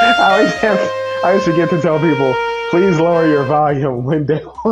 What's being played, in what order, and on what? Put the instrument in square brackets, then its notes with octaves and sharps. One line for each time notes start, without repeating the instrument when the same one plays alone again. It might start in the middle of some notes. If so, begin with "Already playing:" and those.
Already playing: [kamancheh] F5
D#5
C5
A#4
C5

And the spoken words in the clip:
I always have, I always forget to tell people, please lower your volume when Dale,